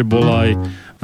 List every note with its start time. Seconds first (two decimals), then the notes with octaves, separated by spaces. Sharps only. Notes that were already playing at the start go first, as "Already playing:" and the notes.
0.11 A2
0.21 D#3
0.32 F#2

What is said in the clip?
bol aj v